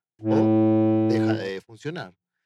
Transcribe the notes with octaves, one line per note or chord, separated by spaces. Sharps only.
A2